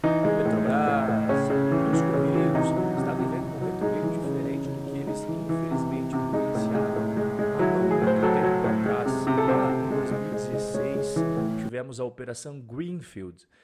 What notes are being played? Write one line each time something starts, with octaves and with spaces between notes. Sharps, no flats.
E3 D#4
G#3
A2
A2
A2
A2
C#3 C#4
C#3
E3
E3
C#3
E3
C3 D#4
F#3
C3
C3
C3
F#3
G#3 D#4
E3
C#3
C#3
C#3
C#3
G#3 D#4
E3
E3
C3
C3
C3
G#3 D#4
A2
G#3
A2
G#3
G#3
F#3 E4
A2 F#4
G#4
A2
C5
F#3 A4
F#3
A2
G#3
C3
C3
A4
C3 C5
C3
G#3
G#3
G#3
G#3
G#3 C#5
G#3
E3
A2